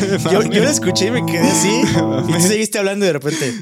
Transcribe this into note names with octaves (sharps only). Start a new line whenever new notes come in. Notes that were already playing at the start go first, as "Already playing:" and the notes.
Already playing: A2
E3
A#3
A2
A2
E3
A3
E4
A2
F3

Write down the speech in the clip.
Yo, yo lo escuché y me quedé así. Me Y tú seguiste hablando y de repente.